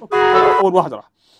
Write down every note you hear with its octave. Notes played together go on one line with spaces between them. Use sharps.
F#4 G#4 B5
A#5
A4 B5
G#4